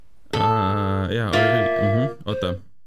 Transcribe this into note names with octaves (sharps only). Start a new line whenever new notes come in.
A4
A#3 F4 E5
C5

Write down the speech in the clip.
jaa, oli küll mm, -hmm. oota,